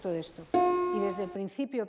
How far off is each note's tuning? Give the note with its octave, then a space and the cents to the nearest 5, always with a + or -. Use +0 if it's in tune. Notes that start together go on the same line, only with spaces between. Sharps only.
F4 +40